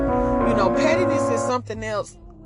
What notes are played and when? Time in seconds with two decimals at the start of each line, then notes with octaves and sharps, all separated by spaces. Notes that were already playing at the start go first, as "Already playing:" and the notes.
Already playing: B2 C#4 E4 F#4
0.08 B3
0.41 A#2
0.74 C#4